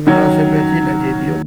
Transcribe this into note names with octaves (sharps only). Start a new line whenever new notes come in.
D#3 F#3 C#4 F#4